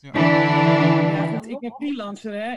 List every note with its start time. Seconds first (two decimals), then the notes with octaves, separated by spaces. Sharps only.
0.15 D3 E3 D4